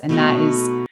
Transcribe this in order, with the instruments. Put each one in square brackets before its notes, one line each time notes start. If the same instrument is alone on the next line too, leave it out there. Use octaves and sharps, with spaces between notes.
[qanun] B2 A3 D#4 F#4